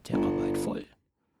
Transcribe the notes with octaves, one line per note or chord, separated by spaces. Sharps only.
G1